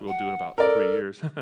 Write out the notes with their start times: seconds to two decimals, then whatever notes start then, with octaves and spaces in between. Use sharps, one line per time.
0.08 F#5
0.58 A4 A#4 D5